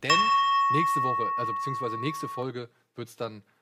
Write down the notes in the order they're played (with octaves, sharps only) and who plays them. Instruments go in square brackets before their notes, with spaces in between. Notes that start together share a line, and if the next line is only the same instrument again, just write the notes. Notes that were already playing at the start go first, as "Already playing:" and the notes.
[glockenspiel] C#6 A#6 E7